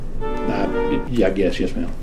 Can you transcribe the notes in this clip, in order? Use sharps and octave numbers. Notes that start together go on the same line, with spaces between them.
F#3 B3 D4 A4
A#4